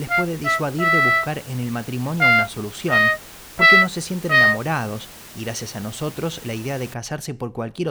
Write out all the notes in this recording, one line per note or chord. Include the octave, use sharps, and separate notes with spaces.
F5
E5
E5
F5
D#5
E5
D#5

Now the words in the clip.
les puede disuadir de buscar en el matrimonio una solución, porque no se sienten enamorados y gracias a nosotros la idea de casarse por cualquier